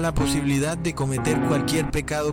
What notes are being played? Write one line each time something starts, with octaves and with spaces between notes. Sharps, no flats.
C#3
A#2
B2
C#3
E3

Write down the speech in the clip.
la posibilidad de cometer cualquier pecado